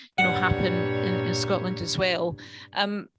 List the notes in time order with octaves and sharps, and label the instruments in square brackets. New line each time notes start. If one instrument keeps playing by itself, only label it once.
[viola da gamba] G2 A#2 C#5 [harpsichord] F#5